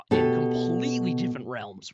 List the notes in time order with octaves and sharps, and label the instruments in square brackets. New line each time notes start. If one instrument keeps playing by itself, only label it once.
[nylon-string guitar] B2 G4 A4